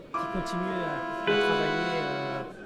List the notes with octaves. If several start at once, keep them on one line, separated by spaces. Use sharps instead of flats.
E4 F4 D6
G#3 F#4 B4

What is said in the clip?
qui continuent à, travailler